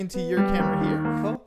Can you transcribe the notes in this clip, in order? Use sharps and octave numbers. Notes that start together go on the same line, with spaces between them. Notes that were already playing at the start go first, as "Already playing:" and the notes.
B3
G3
D#2
D#3
A#3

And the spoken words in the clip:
into your camera here, Cool.